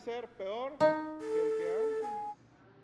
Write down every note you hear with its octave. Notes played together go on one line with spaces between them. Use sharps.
D#4
A4
G#5